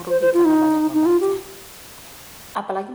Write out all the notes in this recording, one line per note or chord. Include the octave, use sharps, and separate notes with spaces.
C5
C5
F4
D#4
D#4
F4
G4